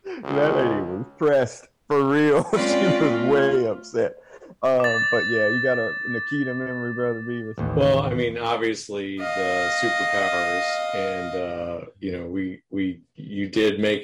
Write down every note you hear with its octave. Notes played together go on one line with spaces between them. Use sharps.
C#2
G#3 C4 C#4 F4 B4 D5
A3 F4
D6 A6
A1 D#2
D#5 F5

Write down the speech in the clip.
that lady was pressed for real. she was way upset. Um, but yeah, you got a Nikita memory, brother Beavis. well, I mean, obviously the superpowers, and uh, you know, we we you did make